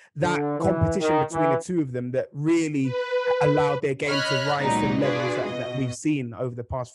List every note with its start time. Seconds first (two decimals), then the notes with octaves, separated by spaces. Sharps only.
0.21 D3
0.59 E3
1.00 D#3
1.31 E3
2.83 B4
4.07 C#5 D#5 B5 F6 F#6
4.60 C#2 A#2 F#3 B3 D#4 D5
5.01 D4 F4 F#4 G#4 B4 D5
5.45 B2 D#5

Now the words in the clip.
that competition between the two of them that really allowed their game to rise to the levels that that we've seen over the past